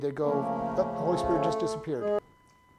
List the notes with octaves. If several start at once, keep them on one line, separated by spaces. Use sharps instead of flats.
C#3 F3 A3 A#3 C#4 A#4
A3 A4
G#3 G#4